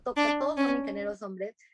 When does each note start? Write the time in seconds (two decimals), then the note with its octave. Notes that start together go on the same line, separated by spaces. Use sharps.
0.17 D4
0.57 C#4